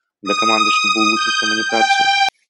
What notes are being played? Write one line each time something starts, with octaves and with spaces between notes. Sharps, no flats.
D#6
G6
G5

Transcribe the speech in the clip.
для команды, чтобы улучшить коммуникацию.